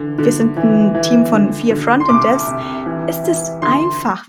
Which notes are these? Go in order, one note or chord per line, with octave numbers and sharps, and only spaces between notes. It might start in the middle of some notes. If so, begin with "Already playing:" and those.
Already playing: D3 E3
D3
E3
E3
D3
D3
C6
C2 D6
C3
E3
E3
D3 C6